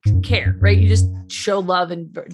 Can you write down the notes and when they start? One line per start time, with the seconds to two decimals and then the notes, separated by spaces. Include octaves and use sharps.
0.05 G#2
0.14 F#2
0.29 F#2
0.45 F#2
0.61 F#2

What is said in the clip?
care, right? You just show love in